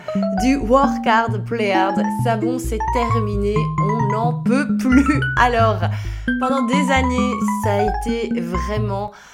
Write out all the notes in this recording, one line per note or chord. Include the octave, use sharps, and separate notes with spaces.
D#5
G3
E5
G1 F#5
G1
A#3 G5
A#3
A#2
A#3
E4 G#5
G#5
G#3
A5
B2
E4
A#1
A5
A#1 A#5
B5
C6
A2 C#6
A#1
D#3 C6
D#3 C6
B5
C3 A#5
B5
D#3
G#3
G#3
C#2 F6
E6
C3
F#6
G#1 G#6
G#2
G#2
G#1
B3 G6
E6
B3
C6
F#3 B5
A#5
D#2
B5
G#3 D6
C#6
G#3
B5
G#2 A5
F#5
G#1 G5
G#5
A#3
A#3
B1 C6
A#2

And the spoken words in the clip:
du work hard, play hard. Ça bon, c'est terminé, on n'en peut plus. Alors, pendant des années, ça a été vraiment